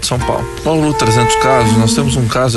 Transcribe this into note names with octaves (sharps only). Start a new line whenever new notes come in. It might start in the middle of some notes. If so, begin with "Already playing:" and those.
F4 G4 A#4
A4
A3 A#3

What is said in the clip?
de São Paulo. Paulo, 300 casos, nós temos um caso